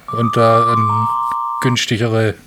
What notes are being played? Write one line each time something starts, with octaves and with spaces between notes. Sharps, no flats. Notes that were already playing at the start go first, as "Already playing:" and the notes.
D6
D#6
D6
D6
C6
A#5
C6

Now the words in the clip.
und da an günstigere